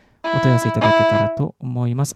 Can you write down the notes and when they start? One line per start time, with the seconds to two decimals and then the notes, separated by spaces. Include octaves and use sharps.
0.24 E4
0.81 E4